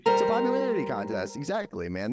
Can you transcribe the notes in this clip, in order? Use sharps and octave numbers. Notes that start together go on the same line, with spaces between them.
G3 A#4 C5 A#5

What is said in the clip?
It's a popularity contest. Exactly, man.